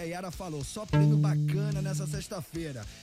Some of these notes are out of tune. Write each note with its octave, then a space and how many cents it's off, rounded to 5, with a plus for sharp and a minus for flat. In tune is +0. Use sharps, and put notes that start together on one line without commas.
D3 +25